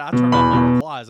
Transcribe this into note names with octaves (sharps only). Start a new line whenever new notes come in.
B2
E2 B5
B2